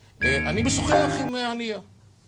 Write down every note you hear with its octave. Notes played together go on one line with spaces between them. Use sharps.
D#2 C#5 G#6 D7
G#1 E2 D#3 C#4
D4 F4 G4 C#5 F5 G#5 G6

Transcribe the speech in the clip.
אני משוחח עם הנייה,